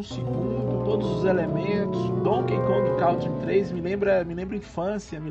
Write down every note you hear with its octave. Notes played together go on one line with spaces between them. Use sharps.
B2 C4
B3
G#3
C4
B2 C4
D4
G#3
D#4
D3 E4
F#3 A3 D#4
D3 E4
F#3 A3
B2 F4
F#4
G#3
G4
B2 A#4
C5
G#3 C5
B4
C#3 G#4
D4
E3 A3 B3